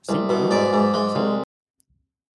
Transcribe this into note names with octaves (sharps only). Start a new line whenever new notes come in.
C2
B2
G#2 D5
G#2
G#3
C2